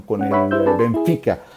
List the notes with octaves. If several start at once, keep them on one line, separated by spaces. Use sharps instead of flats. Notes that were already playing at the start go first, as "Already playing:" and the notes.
C#4 F#5
B4 C#5 E5 F#5 B5
E4 C5 E6 G6
C4 D4 G#4 B4 D5 A5
C6
E4 G#4